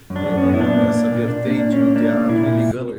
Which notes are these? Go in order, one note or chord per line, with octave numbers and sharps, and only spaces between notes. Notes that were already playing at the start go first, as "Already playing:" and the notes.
F#2
D4
F#2
C#4
B3
E4
A#2 D4
A#3
A#3
A#2
A#2 D4
A#3 D4
A#2
C#4
A#3
A#3 D4
A#3
A#2 E4
A#2